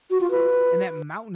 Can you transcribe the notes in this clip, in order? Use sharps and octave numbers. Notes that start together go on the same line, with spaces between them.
F#4
F4
B4